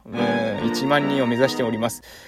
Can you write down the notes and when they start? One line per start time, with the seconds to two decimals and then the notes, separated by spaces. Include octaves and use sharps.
0.15 D3 G3 B3 G#5
0.57 D3 F3 A#3 A#5
0.99 G3 B3 E4
1.42 D#3 G#3 B3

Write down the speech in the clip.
うん、1万人を目指しております。